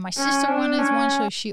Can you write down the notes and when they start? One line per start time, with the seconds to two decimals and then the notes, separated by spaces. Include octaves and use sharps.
0.17 C#4
0.48 D4
0.78 C#4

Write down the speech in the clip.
my sister wanted one, so she